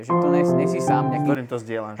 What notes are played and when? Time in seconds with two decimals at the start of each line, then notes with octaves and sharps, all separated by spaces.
0.09 F3 C6
0.48 C3
0.87 D3 G5